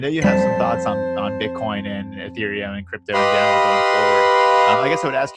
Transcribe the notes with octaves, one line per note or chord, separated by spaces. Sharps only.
F2 G3 C4 C5 A5 B6
G4 B4 D#5 F5 B5 C6